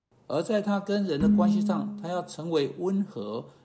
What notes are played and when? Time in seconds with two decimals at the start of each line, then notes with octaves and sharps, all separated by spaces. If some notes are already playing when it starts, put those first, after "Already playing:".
1.20 G#3